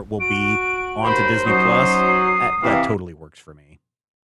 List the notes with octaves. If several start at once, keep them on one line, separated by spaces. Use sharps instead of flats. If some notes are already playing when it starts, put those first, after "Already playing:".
F#4 D7
D#2 A#4 C5 B5
F#3 C#4 D#4 C5 D#6 C7
C3 E3 F5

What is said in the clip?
it will be onto Disney Plus, uh, that totally works for me.